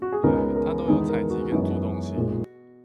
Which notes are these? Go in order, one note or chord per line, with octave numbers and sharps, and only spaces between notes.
F#4
G#4
C#2 C#3 G#3 B3 D#4 A#4
A#4
E2 D#3 G#3 B3 D#4 G#4
A#4
F#4
F#2 E3 G#3 B3 D#4
B1 A#2 G#3